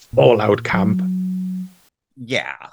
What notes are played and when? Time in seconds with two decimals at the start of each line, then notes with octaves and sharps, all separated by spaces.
0.13 A#2
0.73 F#3